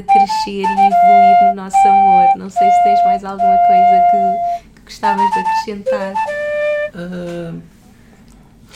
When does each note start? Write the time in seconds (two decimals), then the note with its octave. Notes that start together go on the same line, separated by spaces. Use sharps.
0.08 G5
0.28 A5
0.63 A5
0.76 G5
0.90 F5
1.73 G5
2.55 F5
3.38 F5
5.03 A5
5.17 A#5
5.31 A5
5.44 A5
5.86 C5
5.99 D5
6.14 A5
6.26 D5